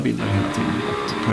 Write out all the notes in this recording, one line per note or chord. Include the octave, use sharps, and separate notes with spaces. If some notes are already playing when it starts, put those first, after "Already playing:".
D3 D4 F4
D3
D#4 G4
G3
G4
G3 F4 G#4
D3
D#4 G4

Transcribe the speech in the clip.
bilder hela tiden. Att på